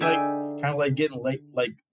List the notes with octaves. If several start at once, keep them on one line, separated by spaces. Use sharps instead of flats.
D3 D#4 G#4 E5 G5 G#5